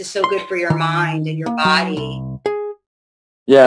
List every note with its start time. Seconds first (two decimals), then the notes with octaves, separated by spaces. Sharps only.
0.24 C6
0.70 D#3
1.46 A#3
1.65 F#3
1.97 C2
2.46 G#4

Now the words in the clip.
is so good for your mind and your body. Yeah,